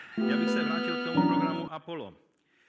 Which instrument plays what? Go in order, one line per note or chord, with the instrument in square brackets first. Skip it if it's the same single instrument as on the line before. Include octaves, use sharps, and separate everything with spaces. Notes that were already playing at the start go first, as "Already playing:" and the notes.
[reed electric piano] A3 [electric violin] B3 F6 [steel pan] F4 G4
[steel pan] B4
[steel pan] E3 F#3 [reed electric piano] C#4 D4 A#5